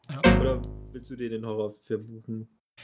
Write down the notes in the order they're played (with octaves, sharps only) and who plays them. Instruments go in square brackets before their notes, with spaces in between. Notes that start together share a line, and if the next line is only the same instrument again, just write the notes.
[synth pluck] G#1 F#3 A#3 C5 C#7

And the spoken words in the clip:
Ja. Oder willst du dir den Horror verbuchen?